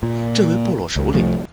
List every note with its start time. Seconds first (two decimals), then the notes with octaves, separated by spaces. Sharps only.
0.03 A#2
0.96 C#2
1.14 C2 F3 A3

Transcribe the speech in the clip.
这位部落首领